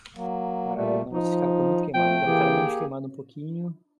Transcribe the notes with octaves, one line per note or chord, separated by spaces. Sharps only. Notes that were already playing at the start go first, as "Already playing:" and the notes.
F#3 A#3
A#2 G3 A3
F3 D#4
F3 A3 C4 G5
E3 A#3 G4 G#4